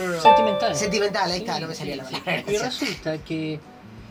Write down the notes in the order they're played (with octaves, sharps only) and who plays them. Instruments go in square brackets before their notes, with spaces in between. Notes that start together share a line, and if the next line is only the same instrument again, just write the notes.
[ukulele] C5 A5 [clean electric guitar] D5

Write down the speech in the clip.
Sentimental. Sentimental, ahí Sí, está, no me salía sí, la palabra. Y resulta que